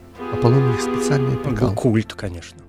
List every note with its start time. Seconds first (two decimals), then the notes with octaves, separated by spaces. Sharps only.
0.15 B3 F4 G4 G#4